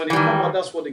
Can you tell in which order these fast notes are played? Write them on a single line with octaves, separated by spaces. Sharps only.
E3 G3 D#3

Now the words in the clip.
when they come out, that's what they